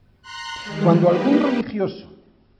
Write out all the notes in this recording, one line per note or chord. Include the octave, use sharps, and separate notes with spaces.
A#5 C6 F#6
D#3 G3 G#3
A#3 D#4 G4 B4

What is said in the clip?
Cuando algún religioso,